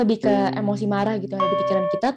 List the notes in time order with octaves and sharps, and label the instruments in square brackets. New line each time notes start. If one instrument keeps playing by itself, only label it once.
[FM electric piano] C3
[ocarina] D5 [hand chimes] C#6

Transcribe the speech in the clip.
lebih ke emosi marah gitu ada di pikiran kita